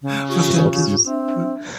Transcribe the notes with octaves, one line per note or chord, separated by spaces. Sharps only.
C#3
F4 G4 C#6
C4 D4 E5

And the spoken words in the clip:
das ist auch süß. Ja.